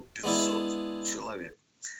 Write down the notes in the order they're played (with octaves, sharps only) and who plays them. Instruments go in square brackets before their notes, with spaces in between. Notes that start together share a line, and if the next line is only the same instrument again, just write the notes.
[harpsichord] G#3 B3 D4 E4